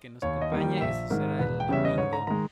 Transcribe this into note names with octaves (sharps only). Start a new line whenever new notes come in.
D#2 C#5
D#5
D#3 G3 A#3
G5
G5
A#1 E5
G#2 D#3 G#3 A#4
E1 B4
G5
E2 C#3 G3 C#4 E5
D#5
G#2 C#5
A#5
D#3 G#3 A#5